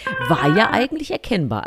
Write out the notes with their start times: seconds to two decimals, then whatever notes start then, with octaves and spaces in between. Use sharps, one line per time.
0.07 C5
0.21 B4
0.38 F#4
0.56 G5
0.69 D4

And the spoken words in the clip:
war ja eigentlich erkennbar.